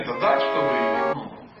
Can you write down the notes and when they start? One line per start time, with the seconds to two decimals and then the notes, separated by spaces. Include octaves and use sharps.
0.13 C5
0.20 C#4 E4 G#4 C#5
0.92 A#3 C#4 G4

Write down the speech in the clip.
это дать, чтобы, ну,